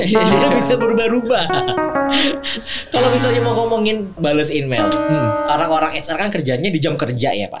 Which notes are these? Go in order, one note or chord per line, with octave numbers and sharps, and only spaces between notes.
A3
C#3
A#4
F#4
D#4
C#4
A#2 C#3
D4 D#4